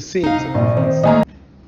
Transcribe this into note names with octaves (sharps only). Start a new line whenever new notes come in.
D#4 F5
C3
A#1
D#3 C4
D#3 A3 A#3 D#5 G#5 A#5